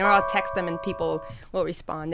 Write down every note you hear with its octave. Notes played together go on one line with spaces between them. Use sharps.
C#5 E5 B5 C#6 D6 G6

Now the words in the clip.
Or I'll text them and people will respond.